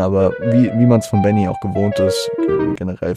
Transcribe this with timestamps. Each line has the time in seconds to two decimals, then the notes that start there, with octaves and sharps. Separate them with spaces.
0.19 A#4
0.30 B4
0.41 C#5
0.51 D#5
0.67 E5
1.14 G5
1.75 E5
1.91 C#5
2.06 A#4
2.38 E4
2.48 G4
2.59 D#4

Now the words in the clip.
aber wie, wie man es von Benny auch gewohnt ist, generell